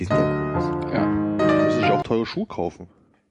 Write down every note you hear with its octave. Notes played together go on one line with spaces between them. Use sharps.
D2 D3 F#3 D#5
F2 D3 F3
G#2 D#3 G#3
G#2 D#3 F#3 D#5
D5
D#5
D3 F#3 F5